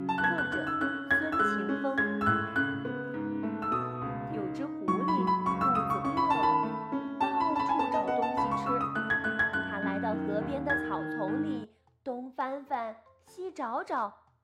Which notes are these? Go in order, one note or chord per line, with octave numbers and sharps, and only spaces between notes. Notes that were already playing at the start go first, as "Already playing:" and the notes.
Already playing: C#3 F#3
A5
F#6
B3 G#6
F#6
D#4 F#6
E6
C#4 F#6
C#4 G#6
E6
G#3 F#6
C#4
G#3 G#6
E6
A2 F#6
C#3 F#6
B3
G#2
A3
E6
B2 D#6
C#2
D#4
D#4
F#3 C#6
B5
F#3
B5
C#2 C#6
E6
C#2 D#6
C#6
C#4 C#6
B5
D#3 A5
B5
A3
C#4
C#4 A5
B5
C#4
A5
B5
G#5
B3 A5
D#5
B3 F#5
A5
C#2 B5
C#6
C#3 E6
D#6
A3 F#6
G#6
A3 F#6
G#6
F#2 F#6
F#2
D#3
D#2
D#3 G#6
D#3
G#2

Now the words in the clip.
作者孙晴风。有只狐狸肚子饿了，到处找东西吃。它来到河边的草丛里，东翻翻，西找找，